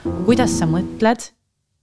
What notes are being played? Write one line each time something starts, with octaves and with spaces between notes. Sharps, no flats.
F2
F#3
A2
E2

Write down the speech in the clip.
kuidas sa mõtled